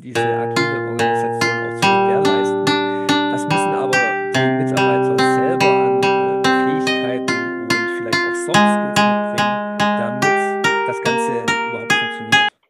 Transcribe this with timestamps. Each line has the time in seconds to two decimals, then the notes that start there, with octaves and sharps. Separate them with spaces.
0.15 A#2
0.56 F4
0.99 A#2
1.41 F4
1.82 G3
2.25 D4
2.67 D4
3.09 D4
3.50 G3
3.93 G4
4.34 C3
4.77 G3
5.18 C4
5.60 G3
6.03 G3
6.44 C4
6.87 D#5
7.28 F4
7.70 F4
8.13 F4
8.54 G#3
8.96 G#3
9.38 G#3
9.80 G#3
10.22 G4
10.64 A#4
11.05 A#3
11.48 A#4
11.90 G#4
12.32 G#4